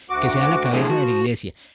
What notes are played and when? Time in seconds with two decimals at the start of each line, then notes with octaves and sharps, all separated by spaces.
0.10 D2 F#4 D6
0.73 A2 D3 F3 G#4
0.90 F#4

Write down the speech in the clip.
que sea la cabeza de la iglesia.